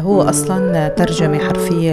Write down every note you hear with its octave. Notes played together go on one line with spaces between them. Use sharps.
D3 A4
B4
D5
C#5
A3 A4
G3
F#3